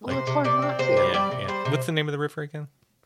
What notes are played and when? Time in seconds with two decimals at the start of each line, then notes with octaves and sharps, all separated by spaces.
0.10 C3 C5
0.27 C3
0.44 C3 D5
0.62 C4
0.79 C3 C5
0.97 G3
1.14 G3 D5
1.31 C3
1.48 G3 C5
1.65 C3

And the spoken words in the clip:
Well, Like- it's hard not to. Yeah, yeah. What's the name of the river again?